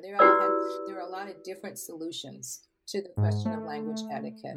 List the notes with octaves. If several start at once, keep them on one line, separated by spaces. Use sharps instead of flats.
E4 F#4 G4 B4 D5 E6
G#2
A3